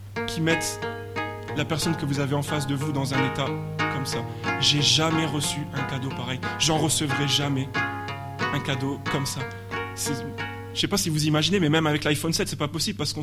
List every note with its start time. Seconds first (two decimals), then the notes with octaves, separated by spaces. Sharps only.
0.16 A#3
0.50 D#4 G#4
0.82 A#3
1.16 D#4 G#4
1.48 A#2
1.82 F3 G#3
2.15 A#2
2.47 F3 G#3
2.81 D#3
3.13 G#3 D#4 F#4 A#4
3.46 D#3
3.79 G#3 D#4 F#4 A#4
4.12 A#2
4.44 F#3 C#4 F4
4.78 A#2
5.10 F#3 C#4 F4
5.43 F3
5.76 G#3 B3 F4
6.10 F3
6.43 G#3 B3 F4
6.75 B2
7.09 G#3 C#4 F4 G#4
7.42 B2
7.74 G#3 C#4 F4 G#4
8.08 C#3
8.39 F#3 B3 F#4
8.73 C#3
9.06 F#3 B3 F#4
9.40 A#3
9.72 C#4 F#4 A#4
10.06 A#3
10.38 C#4 F#4 A#4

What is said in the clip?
qui mette la personne que vous avez en face de vous dans un état comme ça. J'ai jamais reçu un cadeau pareil. J'en recevrai jamais un cadeau comme ça. Je ne sais pas si vous imaginez, mais même avec l'iPhone 7, c'est pas possible parce qu'on